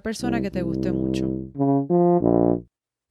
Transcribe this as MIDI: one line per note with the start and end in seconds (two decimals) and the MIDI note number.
0.21 0.41 36
0.54 1.48 36
1.56 1.80 49
1.90 2.18 53
2.21 2.52 34